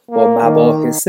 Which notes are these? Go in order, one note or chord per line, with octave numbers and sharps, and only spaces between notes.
A#3
D#3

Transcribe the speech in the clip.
با مباحث